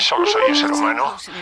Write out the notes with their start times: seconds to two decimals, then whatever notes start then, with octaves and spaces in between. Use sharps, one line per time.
0.18 F4
0.26 G#4
0.33 A4
0.41 C5
0.49 D4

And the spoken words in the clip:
solo soy un ser humano,